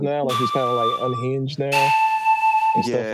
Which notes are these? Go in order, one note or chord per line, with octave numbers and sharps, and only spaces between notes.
D6
A5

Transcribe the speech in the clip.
now? Like she's kind of like unhinged now and stuff